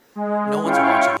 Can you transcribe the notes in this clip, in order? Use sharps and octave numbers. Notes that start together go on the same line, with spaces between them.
G#3
C#4 E4 F4 F5 G5 C#6